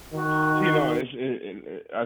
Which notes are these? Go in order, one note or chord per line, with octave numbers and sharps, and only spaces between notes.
D#3 F#4